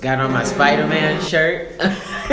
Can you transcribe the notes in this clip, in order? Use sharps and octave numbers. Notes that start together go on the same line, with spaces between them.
G#3
F3 G3
F#3 G#3
G3 A3
F#3 G#3
F3 G3
E3 F#3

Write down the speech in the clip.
Got on my Spider Man shirt.